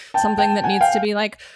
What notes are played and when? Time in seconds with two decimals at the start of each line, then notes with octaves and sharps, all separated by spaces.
0.14 G5 A5
0.39 G5 A5
0.64 F#5 G#5
0.81 F5 G5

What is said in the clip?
something that needs to be like